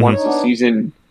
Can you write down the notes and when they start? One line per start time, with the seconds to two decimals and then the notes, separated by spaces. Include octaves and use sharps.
0.12 C#5
0.16 D#4
0.21 D4
0.26 B3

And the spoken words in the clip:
once the season